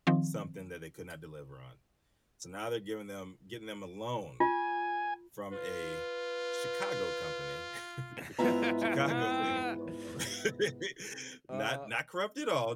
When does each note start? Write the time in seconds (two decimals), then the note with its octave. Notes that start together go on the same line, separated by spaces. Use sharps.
0.07 D#3 F3 C4
4.40 F4 G#5
5.52 F4 B4
8.39 G#2 B3 E4 F4 E5 A#5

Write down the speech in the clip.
something that they could not deliver on. So now they're giving them, getting them a loan from a Chicago company, Chicago thing, not uh, not corrupt at all.